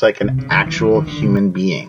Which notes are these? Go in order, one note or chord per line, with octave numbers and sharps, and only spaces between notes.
C3
C#3
D#3
E3
E3
D#3
D3
C3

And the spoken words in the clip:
like an actual human being.